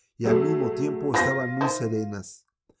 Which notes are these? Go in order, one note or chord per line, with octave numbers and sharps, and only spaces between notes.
F#3 A3 G#4
G3 F4 B4 C5 A#6
D#4 E4 C5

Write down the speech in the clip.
y al mismo tiempo estaban muy serenas.